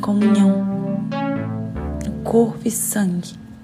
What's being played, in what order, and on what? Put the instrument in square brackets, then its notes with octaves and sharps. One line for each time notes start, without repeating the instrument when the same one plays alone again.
[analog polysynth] G3
C#4
A2
D2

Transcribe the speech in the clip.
comunhão, no corpo e sangue,